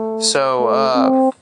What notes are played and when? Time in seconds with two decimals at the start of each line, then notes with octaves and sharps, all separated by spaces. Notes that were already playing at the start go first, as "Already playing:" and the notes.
Already playing: A3
0.60 A3
0.94 C4